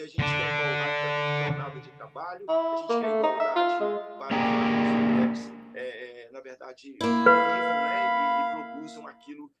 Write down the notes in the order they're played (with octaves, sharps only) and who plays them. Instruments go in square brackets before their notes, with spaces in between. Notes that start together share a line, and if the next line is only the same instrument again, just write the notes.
[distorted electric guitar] D3 D4
[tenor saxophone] E4
A#3
A3
D#4
E5
F4
G#3
[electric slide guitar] A#3 D4 G4 G#4 A#4
[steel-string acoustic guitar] A#3 E4
[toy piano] B4 [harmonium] F5 [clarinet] B5